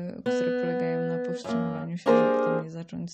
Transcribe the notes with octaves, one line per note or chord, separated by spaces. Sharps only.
B3
F#2 A#3
A#3 D4 G4 G#4 A#4 C5